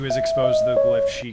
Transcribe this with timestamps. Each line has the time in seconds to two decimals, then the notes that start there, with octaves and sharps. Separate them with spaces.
0.10 E5
0.44 D#5
0.77 C#5